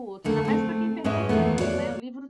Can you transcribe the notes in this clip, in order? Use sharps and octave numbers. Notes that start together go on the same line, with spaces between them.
D#2 D3 A3 A#3
A3 C4
G#2 G#3 C#4 B4 D#5 E5
D#2 A#2 E3 A3 B3
F#4 C#5 D5